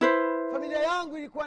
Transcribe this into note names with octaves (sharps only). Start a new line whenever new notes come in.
E4 B4 C5